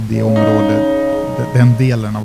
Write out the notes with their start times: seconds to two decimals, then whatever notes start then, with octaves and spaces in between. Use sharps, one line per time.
0.14 C#3
0.36 D#4